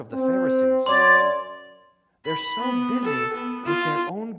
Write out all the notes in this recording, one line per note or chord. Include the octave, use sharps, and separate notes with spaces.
C4
F#2 C#5 D5 C6 D6
B5
B3
A4
B3
F4